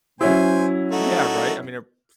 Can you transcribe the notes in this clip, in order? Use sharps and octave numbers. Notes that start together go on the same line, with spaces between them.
F#3 C#4 E4 C5 G#5
A3 D#4 F#4